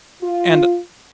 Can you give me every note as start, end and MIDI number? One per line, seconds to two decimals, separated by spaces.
0.22 0.78 65